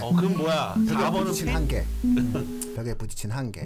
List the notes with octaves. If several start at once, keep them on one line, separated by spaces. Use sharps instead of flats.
F3
C#6
A3
G4
A1
B3
G#4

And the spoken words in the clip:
어 그럼 뭐야? 벽에 4번은 부딪힌 한계. 음, 벽에 부딪힌 한계.